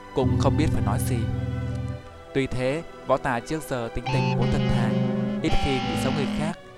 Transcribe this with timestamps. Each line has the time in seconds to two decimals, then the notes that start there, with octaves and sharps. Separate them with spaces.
0.22 E2 G#2 B2 G3 C4
4.07 C3 F#3 G5 A5
4.42 G#3
5.48 G#3 G5
5.80 A1 B3
6.17 A#2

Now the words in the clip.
cũng không biết phải nói gì. Tuy thế, võ tài trước giờ tính tình vốn thật thà, ít khi nghĩ xấu người khác